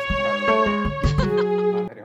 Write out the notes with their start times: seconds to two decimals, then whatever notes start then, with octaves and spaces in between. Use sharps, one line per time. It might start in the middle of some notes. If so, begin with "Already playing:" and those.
Already playing: C#5
0.10 G#3
0.48 A3
0.66 G#3
0.85 D3
1.03 D3
1.18 G#3
1.22 F#3 G#4